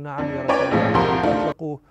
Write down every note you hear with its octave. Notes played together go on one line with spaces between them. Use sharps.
F2 D4
C#4 B4 C#5 D5 G5
A#1 F2 A2 F3 G#3
C2 F3 G4 A#4 C6
A3 D4 D#4 F4